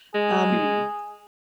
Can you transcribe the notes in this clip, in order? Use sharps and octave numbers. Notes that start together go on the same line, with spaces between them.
G#3 G#4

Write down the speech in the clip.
Ähm, mhm.